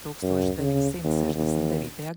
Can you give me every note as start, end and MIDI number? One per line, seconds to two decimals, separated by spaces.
0.22 0.50 42
0.59 0.88 49
1.04 1.31 39
1.34 1.84 39